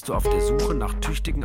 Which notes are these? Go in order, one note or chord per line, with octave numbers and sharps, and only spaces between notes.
G#3 G#4